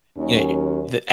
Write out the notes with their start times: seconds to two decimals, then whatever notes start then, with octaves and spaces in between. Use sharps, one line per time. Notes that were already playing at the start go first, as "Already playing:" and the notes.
0.18 D#2 F#3 C#4